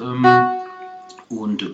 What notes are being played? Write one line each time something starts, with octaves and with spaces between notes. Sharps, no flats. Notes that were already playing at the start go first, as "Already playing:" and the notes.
F#4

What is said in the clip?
Ähm, und